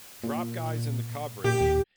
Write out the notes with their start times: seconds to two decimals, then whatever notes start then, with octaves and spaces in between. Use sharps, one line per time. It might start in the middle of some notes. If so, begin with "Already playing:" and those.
0.24 A#2
1.44 A#2 G4
1.61 D#2